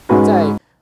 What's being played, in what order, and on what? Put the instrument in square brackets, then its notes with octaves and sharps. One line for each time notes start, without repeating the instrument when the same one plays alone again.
[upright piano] G#2 G#3 C#4 F#4 B4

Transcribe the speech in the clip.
好，在